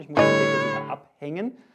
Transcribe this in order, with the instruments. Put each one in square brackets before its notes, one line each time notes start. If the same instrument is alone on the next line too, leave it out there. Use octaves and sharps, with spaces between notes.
[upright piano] A2 D3 G3 [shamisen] E3 D#5 [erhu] C#5